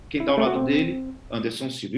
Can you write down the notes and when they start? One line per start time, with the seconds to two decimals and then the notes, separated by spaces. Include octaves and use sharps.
0.20 E4
0.29 C#4
0.38 A3
0.47 F#4
0.56 C4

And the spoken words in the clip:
Quem está ao lado dele? Anderson Silva.